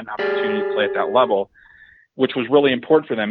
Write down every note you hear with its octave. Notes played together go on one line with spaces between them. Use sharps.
G4 G#4 D5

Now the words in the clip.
an opportunity to play at that level, which was really important for them.